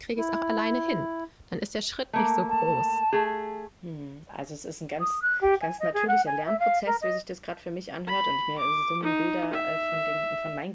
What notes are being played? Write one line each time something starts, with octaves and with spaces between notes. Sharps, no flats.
E4
A3 A#3
A5
A3 G#4
D#6
F#6
G4
G#5
D#5
G#4
F#5
G#5
E5
F5
A#4
D#5
B5
D6
D#4
E5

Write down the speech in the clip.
kriege ich es auch alleine hin. Dann ist der Schritt nicht so groß. Hm, also es ist ein ganz, ganz natürlicher Lernprozess, wie sich das gerade für mich anhört. Und ich mir summen Bilder äh, von, den, von meinen